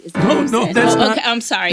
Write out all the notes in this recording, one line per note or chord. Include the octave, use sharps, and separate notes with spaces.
F#2 D3 G3 D4
C3 E3 A3 E4 A4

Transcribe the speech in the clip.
Isn't No, that what you no, said? that's oh, not- Okay, I'm sorry.